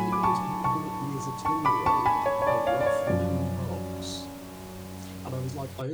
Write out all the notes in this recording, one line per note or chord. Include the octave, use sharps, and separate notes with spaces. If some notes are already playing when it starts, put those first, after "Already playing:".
Already playing: A2 F#3 G#5 B5
D6
A5 C#6
A5 C#6
A5 C#6
B5 D6
A5 C#6
G#5 B5
C#5
C#5
D5
C#5 F5
D5
C#5
F#2 F3 D5